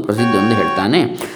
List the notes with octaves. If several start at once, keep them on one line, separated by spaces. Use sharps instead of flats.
F#4 C#5 G5 C#6